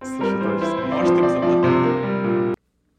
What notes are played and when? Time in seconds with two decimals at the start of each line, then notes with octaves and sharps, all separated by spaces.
0.01 C4
0.21 G3 A#4
0.41 E3 C5
0.61 E4 C5
0.77 C4 C5
0.92 D5
1.02 F3
1.07 C5
1.23 C4 D5
1.42 F3 D5
1.63 C3 C5
1.84 A#3
2.03 G3
2.24 A#2